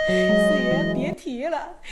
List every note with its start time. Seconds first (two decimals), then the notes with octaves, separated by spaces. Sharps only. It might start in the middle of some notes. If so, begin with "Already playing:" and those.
Already playing: D#5
0.09 F#3
0.29 G#3
0.71 E3